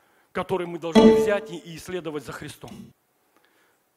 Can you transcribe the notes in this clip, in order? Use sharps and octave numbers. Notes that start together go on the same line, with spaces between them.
A3 D4